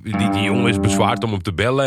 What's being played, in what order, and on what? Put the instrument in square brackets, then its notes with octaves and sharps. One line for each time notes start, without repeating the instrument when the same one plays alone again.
[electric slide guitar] G2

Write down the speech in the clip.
Die, die jongen is bezwaard om hem te bellen.